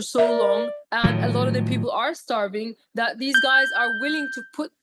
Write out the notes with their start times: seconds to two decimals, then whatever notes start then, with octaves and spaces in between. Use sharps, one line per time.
0.18 A#4 D5 E5
1.04 A2 D#3 F3 F#3
3.34 G6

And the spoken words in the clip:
so long and a lot of their people are starving that these guys are willing to put